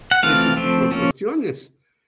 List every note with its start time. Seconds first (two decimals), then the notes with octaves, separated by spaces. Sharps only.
0.11 F#5
0.23 E3 A3 C4 F4 F5
0.57 F3 A3 C4
0.91 F3 A#3 C#4